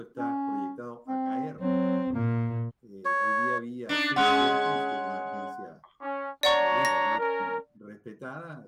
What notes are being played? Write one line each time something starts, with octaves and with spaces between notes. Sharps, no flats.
C#4
C4
F#3 C4
A#2 A#3
C#5
D4 D#4
G#3 C#4 F#5 C6 F#6
C#4
D4 C#5 D5 F#5 A#5 C#6
A#6
C#4 A#4